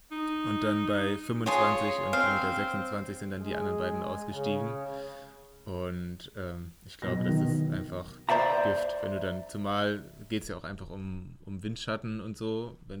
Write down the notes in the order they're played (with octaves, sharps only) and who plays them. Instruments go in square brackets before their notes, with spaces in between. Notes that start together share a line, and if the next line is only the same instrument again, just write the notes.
[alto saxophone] D#4
[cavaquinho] F4 G#4 C6 [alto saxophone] C#5
[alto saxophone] C4 [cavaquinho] F5
[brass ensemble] G#3 G#4
C#3
[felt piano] B2 F#3 A#6
[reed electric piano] D#3
[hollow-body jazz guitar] C5 D5 E5 A#5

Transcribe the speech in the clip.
und dann bei 25 und Kilometer 26 sind dann die anderen beiden ausgestiegen. Und ähm, ich glaube, das ist einfach Gift. Wenn du dann, zumal geht es ja auch einfach um, um Windschatten und so, wenn